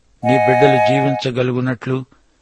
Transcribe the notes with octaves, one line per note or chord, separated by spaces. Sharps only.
D#5 F#5 G#5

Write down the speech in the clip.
నీ బిడ్డలు జీవించగలుగునట్లు